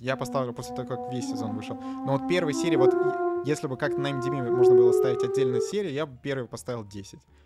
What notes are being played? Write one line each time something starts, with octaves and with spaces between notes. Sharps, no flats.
B3
B3
B3
C#4
C4
B3
C4
E4
F#4
F4
F4
F#4
G#4
G4
A4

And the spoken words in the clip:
Я поставлю после того, как весь сезон вышел. Но вот первой серии, вот если бы как на MDB можно было ставить отдельную серию, я бы первый поставил 10.